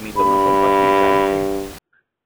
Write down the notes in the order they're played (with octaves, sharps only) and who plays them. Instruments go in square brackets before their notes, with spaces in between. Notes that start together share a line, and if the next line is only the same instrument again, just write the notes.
[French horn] G2 [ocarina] B5